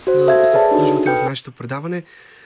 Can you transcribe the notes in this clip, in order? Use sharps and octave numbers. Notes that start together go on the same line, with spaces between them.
F#4 C5
A4 E5 F5 G#6
G#4 B4 C#5 D5 A5
D4 D#4 F#4 A4
A4 B4 G5 G6 C#7